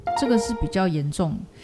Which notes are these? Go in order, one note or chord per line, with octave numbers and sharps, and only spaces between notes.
F5
A#5
A#4